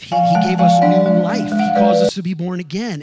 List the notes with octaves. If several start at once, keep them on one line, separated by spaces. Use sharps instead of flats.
F3 F5 G#5
G#3 F#5 A5
F3 F5 G#5
D4 D5 F#5
G#3
G#3
G#3
F#5
F5
G#3 B4 D5